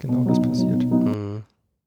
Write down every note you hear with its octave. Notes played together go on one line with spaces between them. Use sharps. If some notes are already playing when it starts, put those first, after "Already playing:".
B2
F#3 B3 D#4
B2
F#3 B3 D#4
B2
F#3 B3 D#4